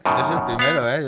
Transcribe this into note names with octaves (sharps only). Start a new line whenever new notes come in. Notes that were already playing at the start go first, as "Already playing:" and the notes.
F#2 B2 D#3
B3 F5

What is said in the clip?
Yo soy el primero, ¿eh?